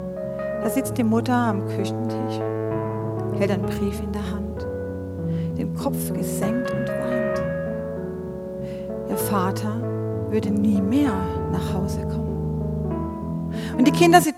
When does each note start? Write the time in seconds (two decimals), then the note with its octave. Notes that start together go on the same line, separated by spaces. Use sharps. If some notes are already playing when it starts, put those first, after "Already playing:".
Already playing: C#2 F#3 C#5
0.17 D#5
0.24 C#2
0.39 D#5
0.54 A3
0.63 G#4
0.85 A2
1.17 A2
1.47 A3
1.79 A2
2.09 A2
2.40 A3
2.70 C#2 E4
3.02 C#2
3.17 F#4
3.32 G#3
3.63 D#2 G#4
3.95 A3
4.25 F#3
4.56 F#2 B4
4.87 F#2
5.18 E3
5.50 E2
5.80 E2
6.11 F#3
6.43 C#2 C#5
6.65 C#5
6.73 C#2
6.88 D#5
7.04 F#3
7.12 D#5
7.34 E2 C#5
7.66 A3
7.97 F#3
8.28 C#2
8.59 C#2
8.89 A3
9.13 A4
9.20 A2 B4
9.51 A2
9.83 A3
10.13 F#2
10.43 F#2
10.75 A3
11.05 D#2 A4
11.36 D#2
11.68 G#3
11.98 D#2
12.29 D#2
12.61 G#3
12.85 F#4
12.91 E2 E4
13.23 E2
13.54 A3
13.73 D#4
13.84 E2 E4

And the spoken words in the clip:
Da sitzt die Mutter am Küchentisch, hält einen Brief in der Hand, den Kopf gesenkt und weint. Der Vater würde nie mehr nach Hause kommen. Und die Kinder, sie